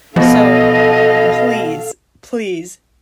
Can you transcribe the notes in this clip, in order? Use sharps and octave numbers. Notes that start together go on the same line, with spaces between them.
B2 F3 A4 D#5 F5